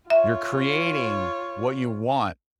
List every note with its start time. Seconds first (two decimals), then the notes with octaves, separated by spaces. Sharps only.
0.10 F4 C#5 E5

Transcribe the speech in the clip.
you're creating what you want